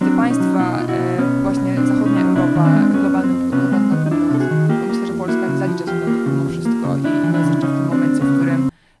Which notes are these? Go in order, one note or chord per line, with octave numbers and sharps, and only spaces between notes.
F#3 C4 D4
B1
C#4 D#4
F#3
B2 D#4 F4
B2 F4
E4 F#4
B2
B2 B3 C#4
B1
B2
B1 C4 D4
B2
C#4 D#4
F#3
C3 D4 E4
D#3
C4 D4
G#3
F2 B3 C#4
F2
C4
F2
C3 B3 C#4
G#3 C4
D#3 B3
D#4
F2 D4 E4
C3 A4
F#4 G#4
D#3
A#3 F4 G4
A#3
E2
A#3 E4 F#4
C#3
F3
E2 F4 G4
A#3
C#3
E2
A#3
C#3
D2 D4 E4
E3
D4 E4
C#3
C#3 C#4 D#4
D2
C4 D4
D2
C#3 B3 C#4
C#3
C4